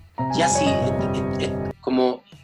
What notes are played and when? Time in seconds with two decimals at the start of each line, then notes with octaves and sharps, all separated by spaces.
0.18 C3 A#5
0.30 G#5
0.35 G3
0.42 G#5
0.50 F2
0.55 C#5
0.66 G1 D#5
0.82 C3
0.99 G3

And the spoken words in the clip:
Ya si. et- et- et- como.